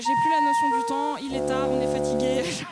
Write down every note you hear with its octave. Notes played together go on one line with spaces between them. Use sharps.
A#5
A#4
D2